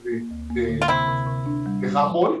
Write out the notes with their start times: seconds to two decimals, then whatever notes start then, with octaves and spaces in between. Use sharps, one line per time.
0.12 A#3
0.31 D2
0.50 A#3
0.69 D3
0.82 F4
0.88 C3 C4 E4
1.08 C3
1.26 C3
1.46 D4
1.66 G3
1.85 G3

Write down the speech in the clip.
de, de, de